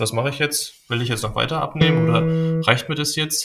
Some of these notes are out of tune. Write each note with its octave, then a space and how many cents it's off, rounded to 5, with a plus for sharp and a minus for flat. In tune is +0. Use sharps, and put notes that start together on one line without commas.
E3 -25